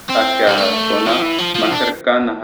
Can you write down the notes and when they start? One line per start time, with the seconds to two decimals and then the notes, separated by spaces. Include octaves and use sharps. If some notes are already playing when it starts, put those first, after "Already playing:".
0.09 C4
0.48 G3
0.58 A3
1.06 F3
1.22 E3
1.38 F3
1.55 F3
1.71 D4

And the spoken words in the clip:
hacia zonas más cercanas